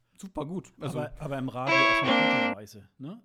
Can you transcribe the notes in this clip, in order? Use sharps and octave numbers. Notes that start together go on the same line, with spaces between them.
E4 C#5
A#3 C4 D4